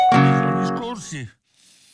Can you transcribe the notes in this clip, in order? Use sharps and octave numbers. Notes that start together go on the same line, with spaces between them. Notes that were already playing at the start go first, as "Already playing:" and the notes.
Already playing: F#5
C#3 F#3 A#3